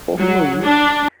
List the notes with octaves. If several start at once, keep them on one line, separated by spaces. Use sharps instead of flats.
F#3
D4